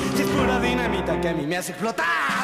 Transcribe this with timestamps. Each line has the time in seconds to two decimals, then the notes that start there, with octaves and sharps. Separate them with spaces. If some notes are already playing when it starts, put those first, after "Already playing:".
Already playing: C3
0.15 G3
0.38 C2
0.62 F3
0.86 C2
1.10 F3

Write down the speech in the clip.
Si es pura dinamita que a mí me hace explotar.